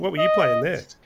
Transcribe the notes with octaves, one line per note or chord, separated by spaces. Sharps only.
D#5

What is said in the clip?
What were you playing there?